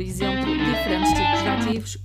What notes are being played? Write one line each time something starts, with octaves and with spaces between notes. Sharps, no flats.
C4
D#4
D3
E5
D#4
G#5
D4
E4
C4
A#3